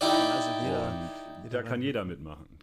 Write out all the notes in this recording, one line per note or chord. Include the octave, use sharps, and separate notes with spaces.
D#4 E4 G4 D5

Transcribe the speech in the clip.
Da kann also jeder. Und jeder da kann jeder mitmachen.